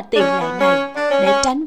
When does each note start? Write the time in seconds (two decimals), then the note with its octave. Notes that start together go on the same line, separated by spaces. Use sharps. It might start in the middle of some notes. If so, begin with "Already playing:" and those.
0.15 D4
0.20 C#4
0.40 B3
0.60 C#4
0.96 D4
1.11 C#4
1.26 C#4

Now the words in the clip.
tiền lệ này để tránh